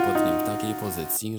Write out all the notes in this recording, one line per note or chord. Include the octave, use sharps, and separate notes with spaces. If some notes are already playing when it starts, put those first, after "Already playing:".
Already playing: F4 F#4
D#4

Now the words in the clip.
pod nim w takiej pozycji,